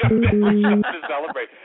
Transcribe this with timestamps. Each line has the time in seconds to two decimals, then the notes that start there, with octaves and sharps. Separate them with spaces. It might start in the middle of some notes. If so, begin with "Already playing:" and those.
0.03 A#2
0.10 A3
0.18 A#3
0.25 G2
0.32 G#3